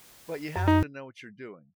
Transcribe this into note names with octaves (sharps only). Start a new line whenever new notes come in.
F#2
D#4